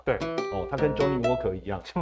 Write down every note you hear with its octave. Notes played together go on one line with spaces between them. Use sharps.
E3
G4
G#2
F#3
E5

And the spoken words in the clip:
对，哦，他跟 Johnny Walker 一样。